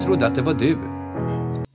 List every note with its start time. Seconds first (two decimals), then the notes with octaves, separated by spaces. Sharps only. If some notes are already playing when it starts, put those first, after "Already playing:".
Already playing: F#2 C#3 F#3 B3
1.15 E2 B2 G#3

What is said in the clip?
trodde att det var du.